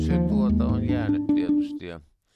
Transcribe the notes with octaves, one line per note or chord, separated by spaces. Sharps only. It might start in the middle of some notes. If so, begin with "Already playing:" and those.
Already playing: D#2
F3
G#3
D#2
G#2
D4
D4
D4
D4